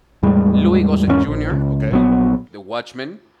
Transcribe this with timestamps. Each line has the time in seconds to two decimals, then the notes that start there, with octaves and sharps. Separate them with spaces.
0.23 E2 A2 G3 G#3
1.07 E2 G#2 A#3 C#4
1.27 A#1
1.51 C#2
1.91 A#1 F#3 B3